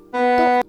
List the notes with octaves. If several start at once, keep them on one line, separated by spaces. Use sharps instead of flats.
B3